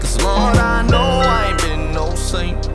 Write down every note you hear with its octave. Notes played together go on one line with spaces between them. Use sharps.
F3 G#3
B4 C#5 F7 F#7
E6 G6 B6